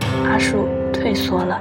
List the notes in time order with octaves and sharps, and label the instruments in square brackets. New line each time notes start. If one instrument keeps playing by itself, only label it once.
[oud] E2 C3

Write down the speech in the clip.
阿树退缩了。